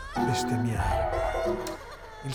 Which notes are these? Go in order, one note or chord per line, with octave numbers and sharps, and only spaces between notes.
E2 B2 F#3 F#5 A5
F#5 A5
E5 G5
D#5 F#5
C5 E5
D#5 F#5
C5 E5
A2 F#3 B4 D#5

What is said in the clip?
bestemmiare. Il